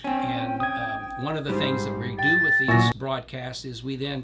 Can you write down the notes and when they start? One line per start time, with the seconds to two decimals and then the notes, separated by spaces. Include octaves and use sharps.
0.04 C4 C#4 G5
0.60 D#6 G#6
1.49 G#2 G3 C5
2.19 G5 A6
2.68 A#2 F#3 E4 G#5 C#6 A#6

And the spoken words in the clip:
And um, one of the things that we do with these broadcasts is we then